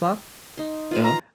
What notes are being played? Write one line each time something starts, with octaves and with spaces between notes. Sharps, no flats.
D#4 C6
F4 B4 F5
A#5